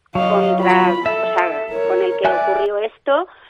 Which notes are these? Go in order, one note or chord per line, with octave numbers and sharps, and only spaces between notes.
F#3 D#5 F5
F4 B5
A4 E5
A#4 C#5
D5 E5 G#5 F#6